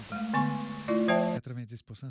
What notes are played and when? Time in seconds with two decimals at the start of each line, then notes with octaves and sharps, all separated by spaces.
0.12 G#3 A3
0.33 D3 B3 G#5 C#6
0.88 A3 E4 F4 D5
1.08 F3 C5 E5 G5 A5